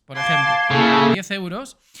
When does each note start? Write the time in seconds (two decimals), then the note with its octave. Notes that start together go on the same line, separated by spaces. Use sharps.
0.15 F5 A5 C6 D6 G#6
0.71 C#3 A#3 E4 A4 A5